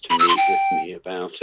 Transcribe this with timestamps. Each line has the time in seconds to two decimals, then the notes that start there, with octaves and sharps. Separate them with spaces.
0.10 B5
0.19 E6
0.28 C6
0.37 G5